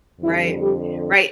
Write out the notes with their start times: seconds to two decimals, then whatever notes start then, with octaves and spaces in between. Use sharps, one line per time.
0.20 F2 D3 G3 E4
0.60 G3 G4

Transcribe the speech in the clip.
Right. Right.